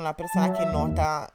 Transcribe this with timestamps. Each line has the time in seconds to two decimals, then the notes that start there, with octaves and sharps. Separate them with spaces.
0.22 A5
0.34 F#3
0.50 E5
0.71 D#2
0.91 E2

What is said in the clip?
una persona che nota